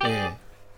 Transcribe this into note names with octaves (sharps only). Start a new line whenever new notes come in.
G4 G#4 D5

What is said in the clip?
ええ